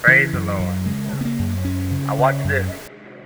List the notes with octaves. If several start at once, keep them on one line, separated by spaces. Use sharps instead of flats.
C#3 E3
F#2
F#2
C#3 G#3
C#3
B3
A#3
F#2
F#2 C#4
C#3
C#3
F#2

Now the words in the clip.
Praise the Lord. Now watch this.